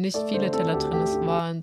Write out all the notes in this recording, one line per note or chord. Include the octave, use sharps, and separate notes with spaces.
A3 D5
D3 C5
C4 A4
D2 G4
A3 G4
D3